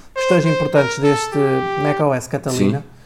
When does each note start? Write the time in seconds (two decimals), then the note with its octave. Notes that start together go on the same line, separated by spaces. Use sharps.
0.16 C5
0.45 C5
0.75 A#4
1.04 A4
1.34 G4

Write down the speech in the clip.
questões importantes deste macOS Catalina.